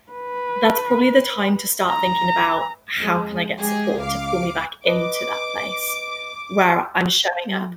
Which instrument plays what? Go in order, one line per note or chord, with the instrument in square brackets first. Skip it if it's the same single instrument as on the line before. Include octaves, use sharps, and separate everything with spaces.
[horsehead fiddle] B4
A#5
[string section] F2 G#3
G#3 G4 G#4
C#2 F5 D6
[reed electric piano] B4 D#5 [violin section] D6